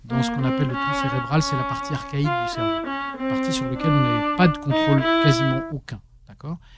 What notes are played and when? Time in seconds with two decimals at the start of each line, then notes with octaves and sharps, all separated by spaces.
0.11 A#3
0.41 C4
0.72 C#4
1.33 C#4
2.25 F4
2.55 E4
2.87 C#4
3.17 C4
3.79 D4
4.71 D#4
5.01 E4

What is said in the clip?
dans ce qu'on appelle le tronc cérébral, c'est la partie archaïque du cerveau, partie sur laquelle vous n'avez pas de contrôle quasiment aucun, d'accord?